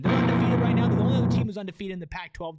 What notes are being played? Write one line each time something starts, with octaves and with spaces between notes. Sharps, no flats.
F#2 B2 F3 A#3 B3 E4